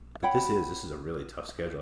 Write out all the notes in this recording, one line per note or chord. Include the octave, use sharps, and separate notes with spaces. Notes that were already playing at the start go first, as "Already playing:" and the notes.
C#5 F#5 G5 B5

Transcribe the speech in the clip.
but this is this is a really tough schedule.